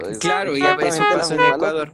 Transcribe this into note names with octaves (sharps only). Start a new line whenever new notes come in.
G#4
F#4
G#4
B4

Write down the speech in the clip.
Es Claro, y eso pasó en Ecuador.